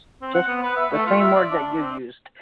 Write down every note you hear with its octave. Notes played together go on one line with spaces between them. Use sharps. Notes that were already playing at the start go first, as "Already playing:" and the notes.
C4
F#5
B3
B4
E5
A3
F4
E5
D5
D4
C4